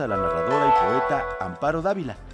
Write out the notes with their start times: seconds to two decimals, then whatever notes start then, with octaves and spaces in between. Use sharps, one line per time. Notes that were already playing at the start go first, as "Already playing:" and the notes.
0.08 B4 C#5 E5
0.51 A4 A5 C#6
0.75 F#5 G5